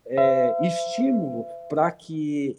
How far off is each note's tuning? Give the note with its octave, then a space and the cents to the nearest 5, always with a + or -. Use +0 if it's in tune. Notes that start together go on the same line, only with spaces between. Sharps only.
C5 -45 E5 +40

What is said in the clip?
é, estímulo para que